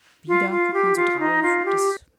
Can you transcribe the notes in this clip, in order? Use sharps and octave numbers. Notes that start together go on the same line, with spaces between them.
F4
F4
G4
F4
D#4
F4
G4